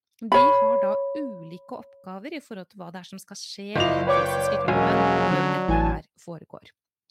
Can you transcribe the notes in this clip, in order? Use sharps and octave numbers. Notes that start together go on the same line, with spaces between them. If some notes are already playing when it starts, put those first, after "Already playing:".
C#5 B5
F#1 E4 F4 D5 D#5 F7
B4 C#5 D5 G5 D6
E1 F#3 G#3 A#3 C#4 G#5
D3 C#4 D4
A1 E3 G#5 A5